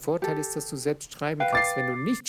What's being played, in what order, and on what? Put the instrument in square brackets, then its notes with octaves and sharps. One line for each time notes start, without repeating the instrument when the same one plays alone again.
[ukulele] G4 A4
B4 F5 G5
[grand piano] D6 A6 C7